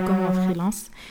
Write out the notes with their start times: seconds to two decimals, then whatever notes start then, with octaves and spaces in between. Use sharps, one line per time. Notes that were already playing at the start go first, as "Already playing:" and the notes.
Already playing: F#3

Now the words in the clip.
com en freelance.